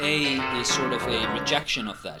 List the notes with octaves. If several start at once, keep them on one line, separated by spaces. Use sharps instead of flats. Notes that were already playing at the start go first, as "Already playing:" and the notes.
G3
A4 B4 C5 D5 F5 F#5
C3 F#4 G#4 A4
D3 F3 G3 C#4 A4
B1 G#2 F3
G#2 D3 C#4 A#5